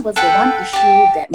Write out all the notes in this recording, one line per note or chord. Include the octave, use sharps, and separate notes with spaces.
A4 B4 F#5 G5
G4 A5